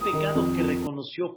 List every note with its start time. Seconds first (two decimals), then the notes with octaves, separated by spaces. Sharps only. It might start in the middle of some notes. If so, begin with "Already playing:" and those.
Already playing: D#6
0.13 D#3
0.35 F2
0.58 F2